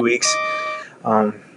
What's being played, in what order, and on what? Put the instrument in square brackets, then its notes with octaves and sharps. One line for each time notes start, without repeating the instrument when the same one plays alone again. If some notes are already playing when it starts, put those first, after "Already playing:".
[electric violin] D#5 D6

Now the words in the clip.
weeks. Um,